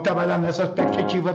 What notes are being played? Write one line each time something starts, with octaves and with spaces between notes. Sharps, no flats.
G#2 C4 C#4 F4